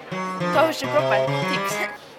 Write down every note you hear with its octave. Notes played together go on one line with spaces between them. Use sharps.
F#3
F3
B2
B2
C3
C#3
F#3
G3
G#3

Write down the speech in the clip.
tar hörselproppar, tips.